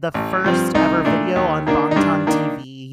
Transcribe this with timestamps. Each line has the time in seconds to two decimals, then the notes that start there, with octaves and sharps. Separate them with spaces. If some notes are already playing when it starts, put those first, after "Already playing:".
0.14 A1
0.44 G2 F3 C4
0.75 C2 D#4
1.05 A#2 A3 D4
1.36 D#2
1.67 D#3 A#3 D4
1.91 D#4
1.96 G2 D4
2.27 D#3 A#3 D4